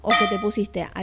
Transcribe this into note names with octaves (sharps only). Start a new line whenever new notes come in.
F5 D#6 A#6 D7 G7